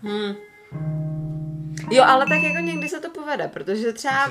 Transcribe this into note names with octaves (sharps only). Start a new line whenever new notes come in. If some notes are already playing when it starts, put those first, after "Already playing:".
G#4
C#2 D#3
G#3 D#4 A#5
F3 B5 E7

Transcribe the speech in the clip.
Hmm. Jo, ale tak jako někdy se to povede, protože třeba...